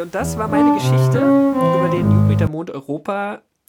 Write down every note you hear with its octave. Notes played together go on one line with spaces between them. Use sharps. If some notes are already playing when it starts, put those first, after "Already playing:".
E2
D4
C3
C#4
E3 C4
G#1 G#3